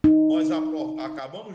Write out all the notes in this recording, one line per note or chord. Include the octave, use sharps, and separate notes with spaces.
D#4